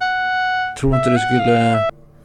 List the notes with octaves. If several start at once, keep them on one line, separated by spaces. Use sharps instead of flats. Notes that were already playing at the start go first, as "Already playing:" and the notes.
F#5
E5
F#5
F5
E5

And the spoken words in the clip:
Tror inte det skulle...